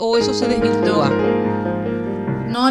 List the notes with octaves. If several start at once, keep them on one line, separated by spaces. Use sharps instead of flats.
A#4
G#2 G#4
A#3
G#2 A#4
F3
G#2 C5
A#4
G#4
A#3 A#4
G#2
F3
A#3
G3
C2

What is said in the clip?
eso se desvirtúa. No.